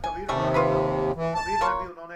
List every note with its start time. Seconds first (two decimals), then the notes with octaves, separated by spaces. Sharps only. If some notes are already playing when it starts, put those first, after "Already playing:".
0.04 G#5
0.28 D#2 C3 G3 A3 C#4
0.54 F4 B4 B5
1.15 E3
1.34 A5
1.61 A#3 F4 C#5